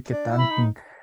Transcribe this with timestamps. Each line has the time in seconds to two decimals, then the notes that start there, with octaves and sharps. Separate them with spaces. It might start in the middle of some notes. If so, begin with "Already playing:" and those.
0.12 D4
0.31 E4
0.38 B5
0.50 D#4